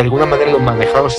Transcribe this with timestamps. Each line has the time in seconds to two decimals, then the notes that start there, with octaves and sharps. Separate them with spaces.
0.12 F4 C5 D#5
0.42 A#3 D4 G4 A#4
0.72 G4 A#4 F5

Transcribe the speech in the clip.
alguna manera lo manejaron los